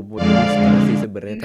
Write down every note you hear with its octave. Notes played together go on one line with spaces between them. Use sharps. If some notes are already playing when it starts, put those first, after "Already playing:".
F2 D3 G#3 D5 F5
F2 D3 G#3